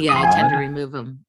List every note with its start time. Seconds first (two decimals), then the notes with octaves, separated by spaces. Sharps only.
0.09 D#6
0.16 C6
0.23 G#5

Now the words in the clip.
Yeah, I tend to remove them.